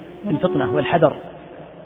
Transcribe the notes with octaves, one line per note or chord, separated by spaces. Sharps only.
G#3
D4
F#4